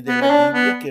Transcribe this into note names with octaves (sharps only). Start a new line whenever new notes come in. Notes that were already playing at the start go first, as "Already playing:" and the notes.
B3
C#4
D4
B3